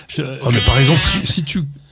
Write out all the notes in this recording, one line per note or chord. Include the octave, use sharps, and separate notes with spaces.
B3
E3
F#3
G3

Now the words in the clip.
ah, mais par exemple, si tu